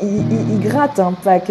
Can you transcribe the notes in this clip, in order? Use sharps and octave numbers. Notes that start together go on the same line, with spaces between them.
A#2 D#3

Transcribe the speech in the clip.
Il, il- il gratte, hein, Pâques.